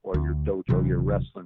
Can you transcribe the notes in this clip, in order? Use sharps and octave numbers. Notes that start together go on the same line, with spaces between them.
D2
D#1 C3 E3 F#3